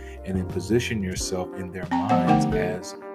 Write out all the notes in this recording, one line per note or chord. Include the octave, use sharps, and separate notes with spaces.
C4 G5 A#5
F3 B3 C5 F#5
D3 A3 D#4 A#4 F#5 G5
A4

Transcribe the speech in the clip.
and then position yourself in their minds as